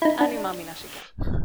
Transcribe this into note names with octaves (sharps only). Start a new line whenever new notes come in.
E4
D#4
D4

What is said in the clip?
אני מאמינה שכן.